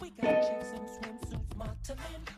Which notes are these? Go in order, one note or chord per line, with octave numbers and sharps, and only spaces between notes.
B3 A4 D#5